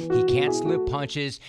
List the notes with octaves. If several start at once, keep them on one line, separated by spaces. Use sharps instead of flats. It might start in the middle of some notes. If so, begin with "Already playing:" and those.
Already playing: E3 B3
F#4
B2 F#4
E4 G#4
A3 F#4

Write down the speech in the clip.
He can't slip punches.